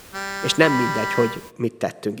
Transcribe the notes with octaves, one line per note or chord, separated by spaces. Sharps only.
G3
G3 B5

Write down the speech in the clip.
És nem mindegy, hogy mit tettünk.